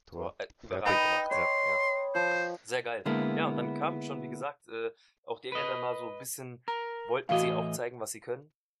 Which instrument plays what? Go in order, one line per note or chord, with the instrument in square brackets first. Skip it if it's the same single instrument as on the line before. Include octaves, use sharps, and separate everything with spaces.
[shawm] D#4 [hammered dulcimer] B4 D#5 G5
[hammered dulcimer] C#5 [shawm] C6
[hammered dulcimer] F3 [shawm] C5
[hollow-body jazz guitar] D3 G#3 A#3 B3 E4
[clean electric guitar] B4 D#5
[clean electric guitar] A#4 [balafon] A#5
[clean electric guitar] A2 E3 D#5 [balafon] F#4 F5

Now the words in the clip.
Tor. Äh, überragend Fertig. gemacht. Ja. Sehr geil. Ja, und dann kam schon, wie gesagt, äh, auch die Engländer mal so ein bisschen, wollten sie auch zeigen, was sie können.